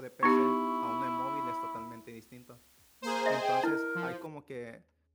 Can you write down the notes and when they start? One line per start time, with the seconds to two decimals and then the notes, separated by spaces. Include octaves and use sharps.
0.23 B3 D#4 E4 G4 C#6
3.02 A#3 G#4 C5
3.26 D#5 E5
3.41 G5
3.64 E4 A#4
3.95 F3